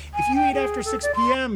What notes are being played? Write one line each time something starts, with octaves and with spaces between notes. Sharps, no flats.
G#5
G5
G#4
A4
D5
C6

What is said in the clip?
if you eat after 6 p.m.